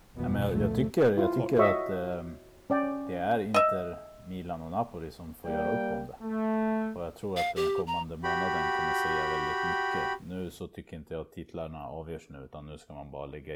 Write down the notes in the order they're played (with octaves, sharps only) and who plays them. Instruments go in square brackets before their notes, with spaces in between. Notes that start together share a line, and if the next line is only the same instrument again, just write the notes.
[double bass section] F1 F2 B2 E3 B3
C#2 A#2 F3 A3
[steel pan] E4 F4
F#4 C#5 D#5 E5 C#6
C#4 D5 G5
[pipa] D#5 E5
[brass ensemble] G3 A#3 D5 G5
A3
[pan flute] F5
G4
A#5
[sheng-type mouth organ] F#4 G4 G5 B5